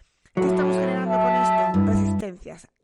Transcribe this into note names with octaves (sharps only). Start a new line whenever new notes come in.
A2 F#3
E5 A5
G2 E4